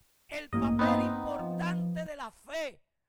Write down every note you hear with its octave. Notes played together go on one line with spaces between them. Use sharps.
A1 G2 A#3 D#5
B3 C4 D#4
F3